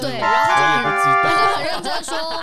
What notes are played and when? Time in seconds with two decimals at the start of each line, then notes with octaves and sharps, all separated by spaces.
0.22 E5 A5 A#5 C6 F6
0.49 F#5 G#5 C6 D6
0.84 G4 D5 F5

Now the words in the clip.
对，然后他就很，他就很认真说